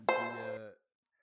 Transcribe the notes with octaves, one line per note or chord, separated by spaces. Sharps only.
C5